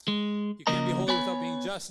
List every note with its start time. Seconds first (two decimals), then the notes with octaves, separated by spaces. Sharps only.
0.08 G#3
0.67 C#3 F3 A#3 A#4 D#5 A#5
1.08 B3 C#5 G#5 B5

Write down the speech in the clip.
You can't be holy without being just.